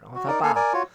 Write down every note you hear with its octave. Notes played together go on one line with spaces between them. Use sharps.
F#4
D#4 A#4 D5
A#3 A4 F5 G#5
A#4 D5 G#5
F4 F#4 C#5